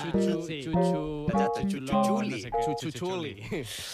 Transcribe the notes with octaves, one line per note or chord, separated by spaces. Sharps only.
G3 F4 A#4 D#5
F3 G4 C#5 F5 A#5
F3
G3 A#4 F5 G#5 C#6
G3
G#3 C#5 G5 C6
A#4 F5 G#5